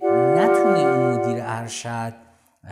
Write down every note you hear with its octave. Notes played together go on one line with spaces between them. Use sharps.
F4 G4 D5 F#5